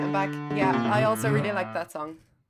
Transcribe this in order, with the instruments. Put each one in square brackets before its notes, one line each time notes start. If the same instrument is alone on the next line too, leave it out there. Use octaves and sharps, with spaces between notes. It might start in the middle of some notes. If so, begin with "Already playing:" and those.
Already playing: [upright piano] D3
D3
C3
A#2
A2